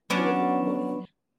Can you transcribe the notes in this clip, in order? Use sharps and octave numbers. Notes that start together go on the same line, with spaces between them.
F#3 B3 C#4 D4